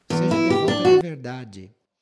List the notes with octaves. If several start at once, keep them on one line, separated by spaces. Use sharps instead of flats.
E2
E4
G4
D4
F#4